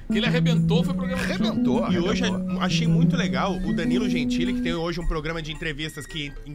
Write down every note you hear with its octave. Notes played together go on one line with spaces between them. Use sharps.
A3
E3
F#3
A3
B3
A3
F#3
F#3
E3
E3
F#3
A3
B3
B3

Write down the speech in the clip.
Que, que ele arrebentou foi programa do Jô. Arrebentou, E hoje arrebentou. achei muito legal o Danilo Gentili, que tem hoje um programa de entrevistas que, em